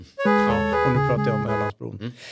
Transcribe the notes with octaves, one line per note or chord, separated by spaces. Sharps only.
C#5
G#3 G#4 B4
D#2 A4 C#5
D#2 G#4 B4
C#3 G#4
G#3 G#4
D#2
G#4 B4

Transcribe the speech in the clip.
Ja. och nu pratar jag om Ölandsbron.